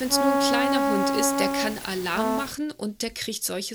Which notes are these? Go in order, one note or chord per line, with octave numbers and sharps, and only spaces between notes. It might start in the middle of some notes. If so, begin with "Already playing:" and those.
C#4
A3